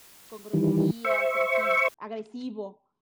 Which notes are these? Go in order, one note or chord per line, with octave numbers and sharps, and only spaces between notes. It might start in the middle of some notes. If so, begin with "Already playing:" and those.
D#3 E3 G3
C5 E5 C#6